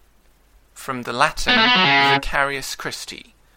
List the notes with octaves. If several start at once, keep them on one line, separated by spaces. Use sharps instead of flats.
B3
A3
B3
F#3
C#3